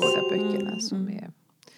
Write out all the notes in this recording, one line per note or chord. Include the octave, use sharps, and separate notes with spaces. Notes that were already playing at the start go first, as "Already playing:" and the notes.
F#4 G4 C5 F7